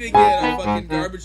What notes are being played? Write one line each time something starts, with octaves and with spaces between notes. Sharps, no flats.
G#2 G#5
D#3 B3
G#2
D#3